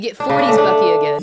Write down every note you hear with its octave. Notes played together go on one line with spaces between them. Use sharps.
D4
C#3
D4
A3
D4